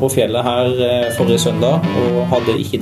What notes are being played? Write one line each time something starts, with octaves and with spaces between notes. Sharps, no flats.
D5
F#3
E3
G3 D4
F3
F4 G#4